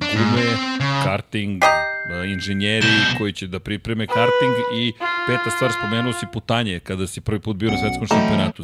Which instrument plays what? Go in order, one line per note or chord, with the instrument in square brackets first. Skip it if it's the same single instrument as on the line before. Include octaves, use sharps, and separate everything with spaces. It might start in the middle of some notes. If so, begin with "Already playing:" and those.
[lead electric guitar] D4
G#2
C4
C#3
[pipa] G4 D#5 A#5 [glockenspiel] G6 C7
[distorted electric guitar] C2 B2 [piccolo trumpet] G6 [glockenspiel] E7
[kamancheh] B4
F4
[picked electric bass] B1 B2 C#4 [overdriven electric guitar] F#5
[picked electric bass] C3 F#3 [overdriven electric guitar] E3 A5 [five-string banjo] G3 D#4 [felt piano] A3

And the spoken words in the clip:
Gume, karting, inženjeri koji će da pripreme karting i peta stvar, spomenuo si putanje kada si prvi put bio na svetskom šampionatu.